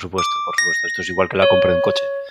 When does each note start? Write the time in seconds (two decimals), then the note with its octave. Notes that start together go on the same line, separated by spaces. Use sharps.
0.18 D6
0.58 A#6
1.42 C#5